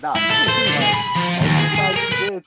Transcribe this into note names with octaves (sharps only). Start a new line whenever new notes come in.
E4
A4
C5
D3
G#4
B5
F3
D#2
G#4
G#4
A#4
B4